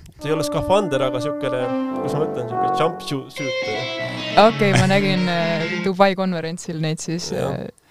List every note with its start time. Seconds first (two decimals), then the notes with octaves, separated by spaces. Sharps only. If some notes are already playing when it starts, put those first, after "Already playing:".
0.22 D4
1.59 C4
1.91 G1 A3
2.51 F#1 F#4
3.38 C5
3.63 F#4
3.75 E4
3.99 B1
4.17 D#4
4.31 A3
4.49 C#3
4.93 D3
5.17 A#4
5.40 G#3
5.60 F3